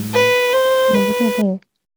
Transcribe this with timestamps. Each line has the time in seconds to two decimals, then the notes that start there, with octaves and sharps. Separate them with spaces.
0.13 B4
0.53 C5
0.94 B4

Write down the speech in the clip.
んなるほど。